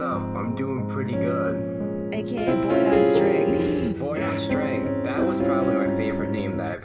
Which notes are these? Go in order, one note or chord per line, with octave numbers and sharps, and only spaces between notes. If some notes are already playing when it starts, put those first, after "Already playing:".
Already playing: F3 C4
G#2
G#3
G#2
F3 C#4
A#2
G#3
A#2
F4
C3 C4 E4
C#4 F4
G3
F4 G#4
E3 G4 A#4
F2
E3
G#2 C#4
G#3 C4
G#2 C#4
G3 C4 E4
C#4 F4
G3
C#4
G#2
G#2
E3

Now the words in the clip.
up? I'm doing pretty good. AKA boy on string. Boy Yeah. on String. That was probably my favorite name that I've